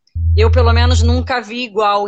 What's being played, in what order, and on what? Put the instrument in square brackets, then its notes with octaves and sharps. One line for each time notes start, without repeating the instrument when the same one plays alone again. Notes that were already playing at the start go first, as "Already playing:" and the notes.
[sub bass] E2